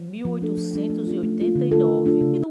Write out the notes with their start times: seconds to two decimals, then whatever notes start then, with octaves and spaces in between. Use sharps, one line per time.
0.25 F3
0.42 A3 D4 A4
0.58 F3
0.74 A3 D4 A4
0.90 A3
1.06 C#4 F4
1.23 A3
1.39 C#4 F4
1.55 D3
1.71 A3 D4 F4 A4
1.88 D3
2.05 A3 D4 F4 A4
2.21 C#3